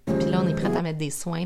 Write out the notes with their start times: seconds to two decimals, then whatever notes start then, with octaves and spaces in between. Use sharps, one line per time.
0.07 D#2 C#3 F3 G#3 C5 C#5
0.62 B2 F#3 B3 E4 G#4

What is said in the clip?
puis là, on est prêt à mettre des soins.